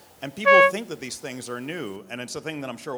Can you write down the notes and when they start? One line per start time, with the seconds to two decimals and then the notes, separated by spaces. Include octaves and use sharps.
0.46 C#5